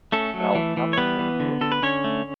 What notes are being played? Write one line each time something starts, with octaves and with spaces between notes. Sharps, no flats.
A3 C#4 A4
F#3
E3
E3
C#5
G3 B3 B4
E3
D3
D3 A4
B4
D3 C#4 C#5
A3